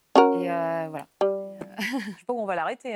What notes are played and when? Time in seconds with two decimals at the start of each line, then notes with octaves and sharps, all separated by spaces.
0.15 C#4 F#4 A#4
1.21 G3